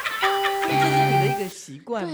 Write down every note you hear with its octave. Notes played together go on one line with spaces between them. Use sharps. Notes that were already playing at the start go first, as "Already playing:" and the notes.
G4 B5
C#3 B4 G5